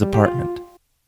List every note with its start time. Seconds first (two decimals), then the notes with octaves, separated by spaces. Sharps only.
0.02 G3
0.14 G4
0.26 F4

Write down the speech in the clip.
apartment.